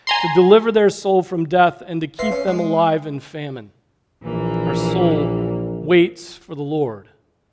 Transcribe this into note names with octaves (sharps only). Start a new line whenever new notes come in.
G#5 A#5 C6
B4 E5 F5 C6
C#4
G#3
A#1 E3 A#3